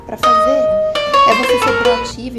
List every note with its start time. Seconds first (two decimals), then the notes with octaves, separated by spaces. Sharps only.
0.23 D#5
0.95 D5
1.14 C#5
1.31 C5
1.43 C5
1.49 B4
1.62 A4
1.67 A#4
1.85 B4